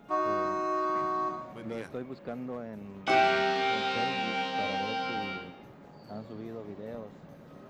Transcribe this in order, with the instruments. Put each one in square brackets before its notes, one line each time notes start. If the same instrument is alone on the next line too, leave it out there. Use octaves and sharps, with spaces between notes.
[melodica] D#4 F#4
[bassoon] C4 [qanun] G4 E5 [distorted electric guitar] A#4 F#5 [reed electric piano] G5 D6 F#6